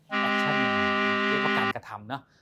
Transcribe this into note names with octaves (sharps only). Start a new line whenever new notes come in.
G#3 C4 G4